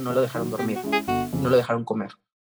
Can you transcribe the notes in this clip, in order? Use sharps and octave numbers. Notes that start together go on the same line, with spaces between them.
C3
D#3 F#3
B2 G4
F#4
G#3 C#4 E4
G#4
G1 F#4
F2 C#3